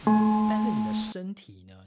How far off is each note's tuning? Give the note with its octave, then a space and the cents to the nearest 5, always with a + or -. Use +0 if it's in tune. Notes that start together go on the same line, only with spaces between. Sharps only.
A3 -35 G#5 +25 C6 +0